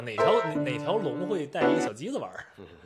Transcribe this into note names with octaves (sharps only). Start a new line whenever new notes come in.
A4 A#4 C5 E5
D3
B3 C#4 D4 E4 F#4 F#5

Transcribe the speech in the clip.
哪条哪哪条龙会带一个小鸡子玩儿？